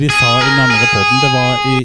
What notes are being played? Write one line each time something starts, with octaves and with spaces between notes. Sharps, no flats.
G#4
A#4
G#4